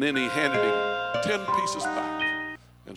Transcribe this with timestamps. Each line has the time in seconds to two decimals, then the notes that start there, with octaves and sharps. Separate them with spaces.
0.15 C5 F5 F#6
0.54 G#3 C7
1.14 D5
1.48 G3 B5 C6
1.81 D#4 F5 F#5 F#6
2.20 A#6 D#7 G7